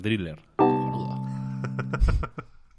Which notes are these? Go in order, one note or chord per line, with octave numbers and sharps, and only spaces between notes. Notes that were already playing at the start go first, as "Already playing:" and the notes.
C2 B3 D#4 G4 A5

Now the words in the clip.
Driller. Cojonudo.